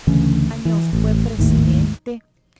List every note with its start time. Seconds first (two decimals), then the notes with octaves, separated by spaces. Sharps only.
0.07 D2 C#3 E3 C#4
0.65 E3
0.93 A1
1.38 G#1 D#2 A2